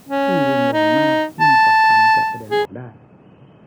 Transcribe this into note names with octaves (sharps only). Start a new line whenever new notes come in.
C#4
D#4
A5
G#4